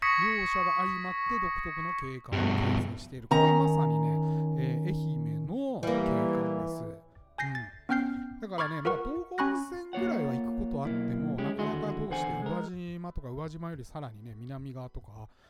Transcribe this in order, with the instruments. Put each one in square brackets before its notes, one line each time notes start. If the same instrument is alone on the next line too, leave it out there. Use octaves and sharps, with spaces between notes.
[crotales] C#6 D#6 G#6 A#6 B6 C#7
[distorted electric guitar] G2 B2
[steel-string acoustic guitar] D#3 C#4 A#5
[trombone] E3 [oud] G3 A#3
[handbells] G#5 G6 A#6 C7
A6
B3 C#4 G5 F6 G6 C7
B5 C#6 D6 F6 G#6 A6
F4 A#4 B4 F#5 C#6
C#4 G#5 B5 C#6 F#6 A#6
[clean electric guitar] A#3 F4 C#5 F#5
B1 F2 A#3 E4
G#3 C#4 E4 G4
D#2 D3 E4 F#4 G#4 C6
E2 D3 C5 F#5 G#5
G#3 A#4